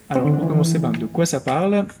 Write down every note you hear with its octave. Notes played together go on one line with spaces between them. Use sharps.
C4
D3
D4
E3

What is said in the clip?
Alors pour commencer, ben, de quoi ça parle?